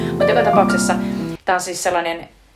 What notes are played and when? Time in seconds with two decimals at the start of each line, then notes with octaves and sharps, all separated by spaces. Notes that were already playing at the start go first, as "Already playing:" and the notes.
Already playing: E2 C3 F3 A3 C4
0.20 D5
0.28 C5
0.37 D5
0.45 F5
0.53 C2 A#2 G3 C4 D6
0.70 F6
1.19 E3